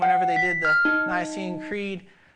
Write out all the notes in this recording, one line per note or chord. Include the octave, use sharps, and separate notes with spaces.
F#5
B6
F6
D#4